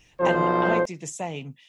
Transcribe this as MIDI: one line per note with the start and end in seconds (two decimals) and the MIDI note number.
0.20 0.83 35
0.20 0.83 53
0.20 0.83 72